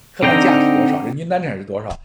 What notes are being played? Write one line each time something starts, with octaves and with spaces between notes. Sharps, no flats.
D3 C4 D#4 G5 A#5